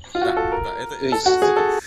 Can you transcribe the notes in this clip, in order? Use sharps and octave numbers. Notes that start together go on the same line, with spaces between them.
F4
F#4
A4
A#4
A4
F#4
G#4
A4